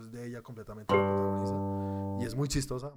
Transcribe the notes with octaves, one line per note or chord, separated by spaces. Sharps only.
G2 G4 B4 C6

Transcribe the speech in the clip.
es de ella completamente la protagoniza. Y es muy chistosa,